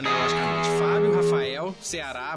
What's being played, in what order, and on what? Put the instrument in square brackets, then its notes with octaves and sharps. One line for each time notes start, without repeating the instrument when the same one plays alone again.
[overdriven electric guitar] E2 G#4